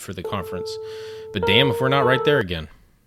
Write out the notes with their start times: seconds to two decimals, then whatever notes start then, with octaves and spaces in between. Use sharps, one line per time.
0.25 A4
1.43 A#4
2.02 A4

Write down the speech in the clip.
for the conference. But damn, if we're not right there again.